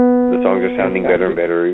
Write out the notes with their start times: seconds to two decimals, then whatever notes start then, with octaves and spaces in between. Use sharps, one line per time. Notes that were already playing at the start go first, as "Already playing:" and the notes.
Already playing: B3